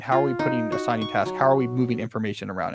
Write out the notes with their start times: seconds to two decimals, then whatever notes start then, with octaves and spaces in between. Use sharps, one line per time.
0.12 F4
0.39 D#4
0.72 F#4
1.01 C#6
1.26 F#3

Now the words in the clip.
How are we putting assigning tasks? How are we moving information around?